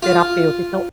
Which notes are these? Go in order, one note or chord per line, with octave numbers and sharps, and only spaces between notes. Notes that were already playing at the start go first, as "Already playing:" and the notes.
F4